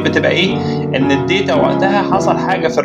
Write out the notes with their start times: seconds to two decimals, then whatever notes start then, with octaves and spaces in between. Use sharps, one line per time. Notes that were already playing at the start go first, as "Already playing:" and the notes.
Already playing: G2 D#3 F#3 A#3 D#4
0.47 F#2 D3 F#3 A#3
1.01 F#2 C#3 F#3
1.55 C#3 F3 G#3 C#4
2.10 E2 C#3 F#3 B3 E4
2.64 A#3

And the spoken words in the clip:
بتبقى إيه إن ال data وقتها حصل حاجة في ال